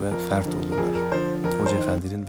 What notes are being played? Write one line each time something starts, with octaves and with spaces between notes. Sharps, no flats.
F2 A#4
D3 F3
A#4
F2 G#4
A#4
D3 F3 C5
F2 A#4
C5
D#3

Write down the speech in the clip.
ve fert olurlar. Hoca Efendi'nin